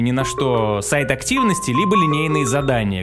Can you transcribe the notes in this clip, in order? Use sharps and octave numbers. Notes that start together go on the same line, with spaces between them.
F#4
G#4
G#4
C5
C6
C6
C#6
A4
G4
E6
E6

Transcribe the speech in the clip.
ни на что сайт активности, либо линейные задания,